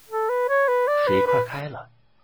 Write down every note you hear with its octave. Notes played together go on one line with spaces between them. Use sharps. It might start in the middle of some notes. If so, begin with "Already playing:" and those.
A4
B4
C#5
B4
D5
B4
B4